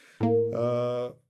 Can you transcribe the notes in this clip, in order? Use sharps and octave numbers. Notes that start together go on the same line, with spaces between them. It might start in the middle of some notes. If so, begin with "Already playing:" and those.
A2 A#3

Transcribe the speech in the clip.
А,